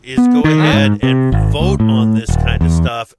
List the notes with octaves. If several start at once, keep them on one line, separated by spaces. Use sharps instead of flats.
B3
D#3
G#2
C3
G#1
C#2
A2
D#1
E2